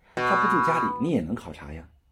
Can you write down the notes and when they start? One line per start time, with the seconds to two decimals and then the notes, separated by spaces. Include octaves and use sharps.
0.17 B2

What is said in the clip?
他不住家里，你也能考察呀。